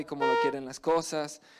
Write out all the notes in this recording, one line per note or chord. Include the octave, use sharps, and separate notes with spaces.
A#4